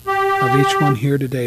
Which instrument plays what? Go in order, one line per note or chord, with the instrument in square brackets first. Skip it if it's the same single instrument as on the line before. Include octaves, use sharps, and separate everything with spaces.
[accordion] G4